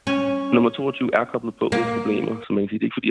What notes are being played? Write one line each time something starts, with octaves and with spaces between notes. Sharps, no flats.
C#4
A#3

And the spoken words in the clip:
Nummer 22 er koblet på uden problemer, så man kan sige, det er ikke fordi,